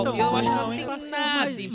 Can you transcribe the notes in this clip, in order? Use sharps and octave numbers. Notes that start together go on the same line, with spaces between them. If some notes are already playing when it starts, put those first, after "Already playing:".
Already playing: A#2
A5
A#2
A#5